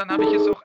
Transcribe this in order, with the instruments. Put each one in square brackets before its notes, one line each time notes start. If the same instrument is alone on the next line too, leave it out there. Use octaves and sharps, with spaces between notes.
[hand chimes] D#4
[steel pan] A4
[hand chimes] G#4